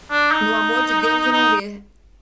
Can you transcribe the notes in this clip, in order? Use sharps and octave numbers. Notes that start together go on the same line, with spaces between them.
D4
D#4
D#4